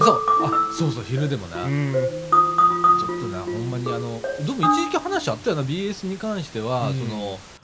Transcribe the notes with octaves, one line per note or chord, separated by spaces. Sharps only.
A4 D6
D6
E4
E6
E4
C#5
F4
C5
F4 D#6
D#6
F4
D#6
F4
F4
G#4
C#5
D4 D#6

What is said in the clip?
そう。あ、そうそう、昼でもな。うん。ちょっとな、ほんまにあの、でも一時期話あったよな、BS に関しては、うんその、